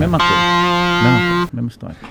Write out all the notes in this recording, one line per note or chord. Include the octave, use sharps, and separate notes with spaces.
F3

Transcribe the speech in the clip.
Mesma coisa. Mesma coisa, mesma história.